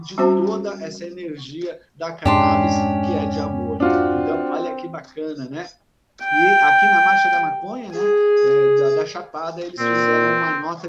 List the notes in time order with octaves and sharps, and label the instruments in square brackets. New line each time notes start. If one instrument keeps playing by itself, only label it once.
[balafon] G3 C4 C#4 F#4 C5
[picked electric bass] F2 G#2 G#3 [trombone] C#4 [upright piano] D4 [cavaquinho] G4 A5 C6
[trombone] C4 [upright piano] D4 F4 F#4
[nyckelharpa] G5
G#4
[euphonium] A#2 [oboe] C4